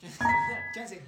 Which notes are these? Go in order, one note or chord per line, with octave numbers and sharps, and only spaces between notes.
A#5 G#6 B6